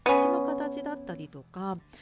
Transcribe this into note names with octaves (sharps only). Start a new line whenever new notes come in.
B3 C#4